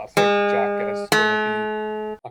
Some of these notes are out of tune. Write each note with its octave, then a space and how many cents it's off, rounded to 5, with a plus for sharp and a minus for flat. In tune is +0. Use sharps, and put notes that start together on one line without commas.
G#3 -35
A3 -45